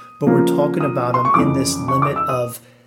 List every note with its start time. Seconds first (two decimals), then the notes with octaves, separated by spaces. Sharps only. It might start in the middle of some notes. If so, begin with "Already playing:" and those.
Already playing: D#6
0.27 C#3 F3 A#3
0.80 D#6
1.14 C6
1.25 C#6
1.34 F2 C#3 E3 D6
1.88 C#6
2.02 D6
2.16 E6
2.29 D#6